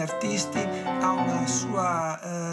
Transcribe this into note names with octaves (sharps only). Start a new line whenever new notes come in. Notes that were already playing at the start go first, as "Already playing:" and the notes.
Already playing: F#3 E4
C5 E5
D3
F#3 D5 F#5
C4 F#5 A5
B2 F#5 A5
F#3